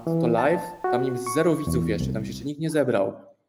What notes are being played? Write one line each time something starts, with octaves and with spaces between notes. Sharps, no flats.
E3
A5
F#4
C#6
E2
C2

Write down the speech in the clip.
to live, tam jest zero widzów jeszcze, tam się jeszcze nikt nie zebrał,